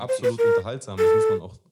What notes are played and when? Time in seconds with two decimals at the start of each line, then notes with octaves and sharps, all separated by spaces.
0.09 C5
0.24 B4
0.38 A#4
0.98 A4